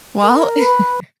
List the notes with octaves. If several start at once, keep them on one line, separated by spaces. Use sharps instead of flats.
A#4
B4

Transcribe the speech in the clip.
Well,